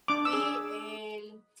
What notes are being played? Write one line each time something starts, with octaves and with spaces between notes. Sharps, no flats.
D4 D6
E6
G#4